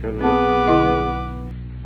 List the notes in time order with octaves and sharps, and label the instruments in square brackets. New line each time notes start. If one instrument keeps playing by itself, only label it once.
[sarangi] B3 [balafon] C4 A5 [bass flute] G#4 [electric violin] B4 D6
[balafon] D3 E4 D#5